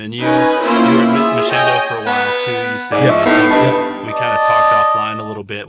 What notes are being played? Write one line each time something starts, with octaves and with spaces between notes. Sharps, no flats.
C#4 D#4 B4 G#5
A#3 B3 C#4 E4 F4 C5
F4 G#4 E5
C#5 D#5 G5 G#5
B3
G#2 D5
F3 D#5 E5 C#6
A2 B3 D#4
G2 B4 D#5 A5
D5 D#5 A5